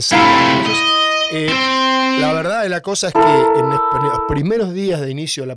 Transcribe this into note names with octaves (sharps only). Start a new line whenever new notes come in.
C3 A3 E4 F5 A#5
D#5
C4
E4 A4 A#4